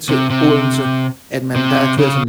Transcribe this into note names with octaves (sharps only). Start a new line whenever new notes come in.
C3
C3
C3
C#3